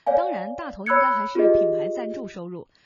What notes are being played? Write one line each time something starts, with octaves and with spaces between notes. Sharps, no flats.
C#5 D5 F5 G#5
C#5 B5 E6 F#6 G#6 C#7
F4 G4 G#4 D#5